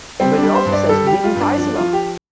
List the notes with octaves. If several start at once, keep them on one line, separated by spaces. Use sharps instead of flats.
G3 C4
D4
G3
C5
G2
D5
G3 A4
G4
G3
F4
G2
D4
F3 D4
F3 F4
G4